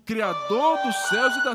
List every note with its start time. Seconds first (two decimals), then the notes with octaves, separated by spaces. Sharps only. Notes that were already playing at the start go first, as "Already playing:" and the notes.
0.23 D5
0.73 G5
1.05 F#6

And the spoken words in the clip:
Criador dos céus e da